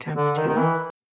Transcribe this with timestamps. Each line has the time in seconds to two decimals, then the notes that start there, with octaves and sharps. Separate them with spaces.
0.16 D3
0.37 D#3
0.48 D#3
0.58 E3